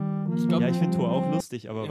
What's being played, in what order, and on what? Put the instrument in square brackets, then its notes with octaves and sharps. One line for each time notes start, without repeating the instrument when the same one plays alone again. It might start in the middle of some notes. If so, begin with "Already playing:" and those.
Already playing: [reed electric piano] D#3 [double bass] G3
[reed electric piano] F3 [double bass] A#3
[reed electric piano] F3
[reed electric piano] F3 [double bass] C4
[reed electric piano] F3
G3
[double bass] C4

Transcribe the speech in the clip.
Ich glaube, Ja, ich finde Thor auch lustig, aber Ja.